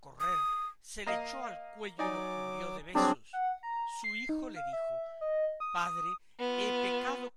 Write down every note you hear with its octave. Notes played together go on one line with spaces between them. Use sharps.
D#6
A#3 D#5 F5
F#3 D#4 D5 G#5 D6
G2 F#3 C4 D4 G#4
F#5
A#5
C7
D#4
F5
E5
D#5
D#6
B3 F4